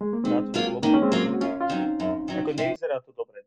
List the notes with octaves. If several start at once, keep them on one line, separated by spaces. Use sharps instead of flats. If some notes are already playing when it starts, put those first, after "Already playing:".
G#3
A#3
D#3 G#3 C4
F#3 A#3 F4
D#3 A#3 C#4
C#4
G#3 C4
F#3 A#3 F4
F#4
F#2 C#4 F4
F4
D#3 F#3 C4 D#4
F#2
D#3 F#3
C3